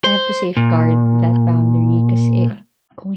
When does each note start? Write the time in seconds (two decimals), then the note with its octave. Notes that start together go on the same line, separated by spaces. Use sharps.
0.04 C5
0.57 A#2